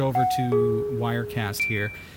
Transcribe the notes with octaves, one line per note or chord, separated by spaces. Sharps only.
F#5
G#4
D7